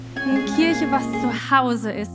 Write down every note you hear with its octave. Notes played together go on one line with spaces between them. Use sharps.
C#4 G#5
G#3 G#4
G#3
G#5
A#3
C#4 G#4
D#5
G#4